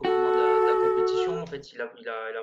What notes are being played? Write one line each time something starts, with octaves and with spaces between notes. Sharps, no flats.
F#4 A4